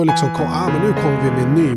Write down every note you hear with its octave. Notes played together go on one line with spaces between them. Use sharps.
E3 G#5
E2
C#3
G#3
E3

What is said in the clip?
att liksom, ah, men nu kommer vi med en ny